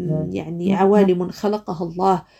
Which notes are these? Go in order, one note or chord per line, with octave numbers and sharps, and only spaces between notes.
D#3
G3
G3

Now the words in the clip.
يعني عوالم خلقها الله